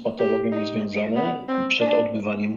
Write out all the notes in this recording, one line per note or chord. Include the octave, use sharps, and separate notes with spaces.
G4
D#4
B3
C4
D4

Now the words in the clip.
patologią związane przed odbywaniem